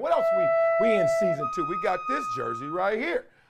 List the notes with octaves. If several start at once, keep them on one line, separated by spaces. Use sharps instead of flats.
E5
D#6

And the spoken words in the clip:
What else we we in season two? We got this jersey right here.